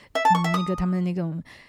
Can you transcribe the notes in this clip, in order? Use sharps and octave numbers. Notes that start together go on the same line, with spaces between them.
E5
A5
C#6
E5
D#6